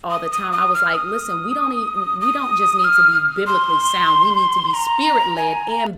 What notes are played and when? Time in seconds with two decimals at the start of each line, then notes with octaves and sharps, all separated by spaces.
0.10 D#6
0.31 D#6
0.52 D#6
0.74 F6
0.94 D#6
2.21 D#6
2.84 F6
3.47 C6
4.74 A#5
5.37 G#5
5.68 A#5